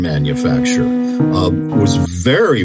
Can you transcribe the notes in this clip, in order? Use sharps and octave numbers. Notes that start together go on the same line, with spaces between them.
B3
D#3
C#3 A#3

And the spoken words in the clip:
manufacturer, uh, was very,